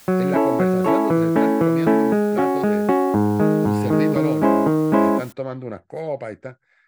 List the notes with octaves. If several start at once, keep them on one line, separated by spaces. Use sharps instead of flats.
F#3
C#4 E4 A4 C#5
F#3
C#4 E4 A4 C#5
E3
A3 C#4 E4
E3
A3 C#4 E4
G#3
C#4 F#4
G#3
C#4 F#4
G#2
D#3 G#3
G#2
D#3 G#3
D#3
G#3 C#4 E4 C5
D#3
G#3 C#4 E4 C5